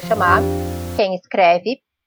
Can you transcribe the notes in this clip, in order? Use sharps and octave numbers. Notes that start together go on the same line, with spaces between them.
F3
G2
F2